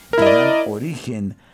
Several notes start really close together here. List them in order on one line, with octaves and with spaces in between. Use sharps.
A#4 E4 D#5 D5